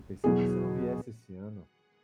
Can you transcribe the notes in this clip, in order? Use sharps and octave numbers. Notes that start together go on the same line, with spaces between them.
E2 B2 F#3 G#4